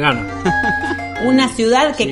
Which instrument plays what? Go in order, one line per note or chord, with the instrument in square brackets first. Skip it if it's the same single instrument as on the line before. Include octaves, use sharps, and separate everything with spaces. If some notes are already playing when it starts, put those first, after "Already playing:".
[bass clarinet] G2 [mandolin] F5
[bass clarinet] F#2 [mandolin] G4
[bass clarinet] F2 [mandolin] G#5
[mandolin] G#5
[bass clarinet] F2
[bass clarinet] F#2 [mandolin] G#5
[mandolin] F5
[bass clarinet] G#2 [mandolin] G#4